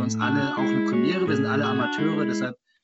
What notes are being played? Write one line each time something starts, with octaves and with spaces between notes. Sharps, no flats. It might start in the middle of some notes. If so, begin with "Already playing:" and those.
Already playing: A2
D4 F#4
G#3 E4
C#4 F#4
A2 G#4
F#4 G#4
D4
G#3 E4
E4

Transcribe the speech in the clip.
uns alle auch eine Premiere. Wir sind alle Amateure, deshalb